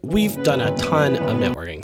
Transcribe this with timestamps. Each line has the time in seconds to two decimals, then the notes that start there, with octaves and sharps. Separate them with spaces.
0.08 E3
0.21 F#1
0.35 C#3 B3 B4
0.50 F#1
0.64 F#1
0.77 F#2 B3 B4
0.91 F#2
1.06 E3
1.20 F#1
1.34 B2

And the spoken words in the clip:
We've done a ton of networking.